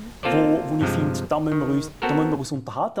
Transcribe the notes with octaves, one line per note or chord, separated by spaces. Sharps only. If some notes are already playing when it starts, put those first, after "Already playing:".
A#3 C4 F4 A4 C5 D5
G2 C3 F3 G#3
D#3
B3 C4 F#4 A4 A#4